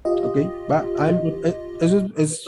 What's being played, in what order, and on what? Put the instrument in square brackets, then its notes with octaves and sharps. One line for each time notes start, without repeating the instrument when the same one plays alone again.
[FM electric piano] F4 G4 D#5